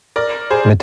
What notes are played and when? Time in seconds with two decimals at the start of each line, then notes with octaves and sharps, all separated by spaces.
0.16 A#4 D5
0.51 G#4 C5